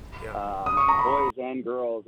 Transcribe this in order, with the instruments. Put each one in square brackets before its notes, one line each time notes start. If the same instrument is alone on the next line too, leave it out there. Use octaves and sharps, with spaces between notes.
[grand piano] D#6
C#6
A#5
B5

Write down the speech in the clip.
Yeah. um, boys and girls.